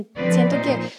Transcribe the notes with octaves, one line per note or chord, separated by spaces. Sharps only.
D3 F3 C4 B4 D5
A#2 D#4 C5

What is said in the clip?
siento que